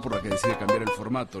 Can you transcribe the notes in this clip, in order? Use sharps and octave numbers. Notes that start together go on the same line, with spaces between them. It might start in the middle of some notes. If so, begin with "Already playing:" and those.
Already playing: C#3 F#3
D5
D5
C5
C#3 F#3 B3
C5
B4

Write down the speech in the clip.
por la que decide cambiar el formato.